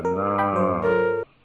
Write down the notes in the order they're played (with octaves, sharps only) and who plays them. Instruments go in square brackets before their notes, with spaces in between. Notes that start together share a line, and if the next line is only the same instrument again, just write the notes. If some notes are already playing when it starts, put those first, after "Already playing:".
[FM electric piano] A#4
G5 B5
[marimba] G#2 [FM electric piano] F#3 C5
[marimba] F4 A4 C#5 [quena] A#4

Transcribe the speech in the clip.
နာ